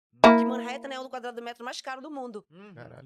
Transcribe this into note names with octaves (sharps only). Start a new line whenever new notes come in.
A#3 E4